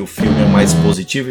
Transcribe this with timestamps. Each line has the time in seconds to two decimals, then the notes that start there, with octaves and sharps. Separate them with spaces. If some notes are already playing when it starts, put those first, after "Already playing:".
0.20 G3
0.25 E2 D3 A3
0.47 G3
0.60 D3
0.68 E3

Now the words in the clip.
o filme é mais positivo